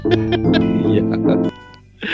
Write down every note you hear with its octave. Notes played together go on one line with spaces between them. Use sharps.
A2
F3 A3 C4 D#4
A2
F3 A3 C4 D#4